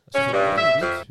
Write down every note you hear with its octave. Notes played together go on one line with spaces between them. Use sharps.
C#4
G2
E5
F2